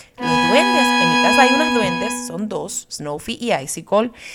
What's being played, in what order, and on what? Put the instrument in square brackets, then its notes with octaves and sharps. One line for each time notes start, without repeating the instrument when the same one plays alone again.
[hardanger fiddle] B3 G#5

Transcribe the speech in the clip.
Los duendes, en mi casa hay unas duendes, son dos, Snowfy y Icicle,